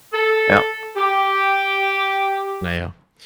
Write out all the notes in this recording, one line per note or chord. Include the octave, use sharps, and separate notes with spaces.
A4
G4